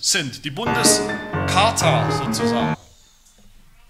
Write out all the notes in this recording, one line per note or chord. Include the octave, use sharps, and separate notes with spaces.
C2
G#3
A6
F#1
D#1
G#4
A2
A#3
D#2